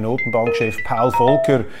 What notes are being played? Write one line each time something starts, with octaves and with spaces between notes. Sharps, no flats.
C7
A#4
D#7
B6
E6
A#5
E5